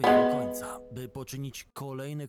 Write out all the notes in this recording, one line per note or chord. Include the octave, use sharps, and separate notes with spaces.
G#3 B3